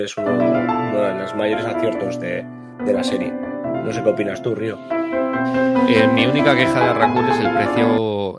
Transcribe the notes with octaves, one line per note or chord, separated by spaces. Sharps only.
E5
B2 G#3 B3 D4 D5
E4 E5
F4 F5
A4 A5
F4 F5
E4 E5
B2 B3 D4 D5
B3 B4
C4 C5
D4 D5
D4 D5
D4 D5
C3 E3 A3 E4 E5
F4 F5
F4 F5
F4 F5
E4 E5
C4 C5
B2 B3 C4 C5
C4 C5
B3 B4
C4 C5
D4 D5
E4 E5
E4 E5
G#4 G#5
A2 G#3 B3 G#4 G#5
A4 A5
G#4 G#5
F4 F5
F4 F5
D4 D5
B3 B4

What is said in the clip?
es uno, uno de los mayores aciertos de, de la serie. No sé qué opinas tú, Río. Eh, mi única queja de Arracur es el precio,